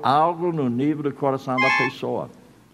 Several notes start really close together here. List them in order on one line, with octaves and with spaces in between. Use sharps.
C6 G#5 C#6 A5